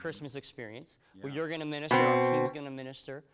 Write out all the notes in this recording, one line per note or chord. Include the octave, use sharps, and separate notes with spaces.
B2 C4